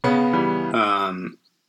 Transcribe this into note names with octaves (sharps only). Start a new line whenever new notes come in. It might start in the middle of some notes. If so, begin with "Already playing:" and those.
C#3 B3
E3 G3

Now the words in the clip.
Um,